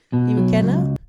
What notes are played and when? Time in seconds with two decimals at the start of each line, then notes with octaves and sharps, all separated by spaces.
0.13 B2
0.37 F#3
0.62 C#2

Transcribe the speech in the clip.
die we kennen.